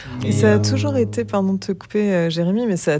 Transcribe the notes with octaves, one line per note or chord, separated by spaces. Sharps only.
G#2